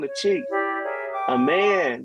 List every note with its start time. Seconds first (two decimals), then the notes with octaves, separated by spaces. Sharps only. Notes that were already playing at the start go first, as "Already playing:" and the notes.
0.06 C#5
0.50 E4 G4 D5
0.83 G#4 A#4 C#5 E5
1.12 G5 D6